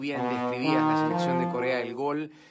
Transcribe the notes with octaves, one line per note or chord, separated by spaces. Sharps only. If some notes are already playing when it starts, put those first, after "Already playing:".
B2
D#3
F3
B2